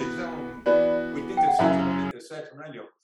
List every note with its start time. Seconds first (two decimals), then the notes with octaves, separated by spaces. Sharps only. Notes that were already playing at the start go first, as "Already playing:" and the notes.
Already playing: E3 B3 F#4 B4
0.66 E3 B3 F#4 B4 D5
1.37 G5
1.48 F#5
1.59 F#2 C#3 F#3 C#4 E4 E5